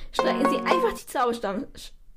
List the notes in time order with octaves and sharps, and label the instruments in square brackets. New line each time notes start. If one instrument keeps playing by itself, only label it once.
[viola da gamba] F#3 A#3 [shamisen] C5
[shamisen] C#5
C5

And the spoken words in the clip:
Strecken Sie einfach die Zauberstab...